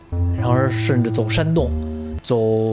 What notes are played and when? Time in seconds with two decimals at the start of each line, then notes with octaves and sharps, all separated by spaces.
0.12 F2
0.38 A2
1.59 D#2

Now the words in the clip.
然后甚至走山洞，走